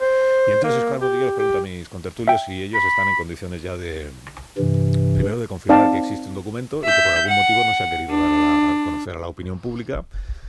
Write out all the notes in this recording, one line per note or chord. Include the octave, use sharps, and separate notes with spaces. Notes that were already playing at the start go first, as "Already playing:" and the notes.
C5
A#3
G4
G4
E5 G5
B5
G2 C3 E3
C4 D#4 D5 F5 G5 A5
E5 G6
F#5
D4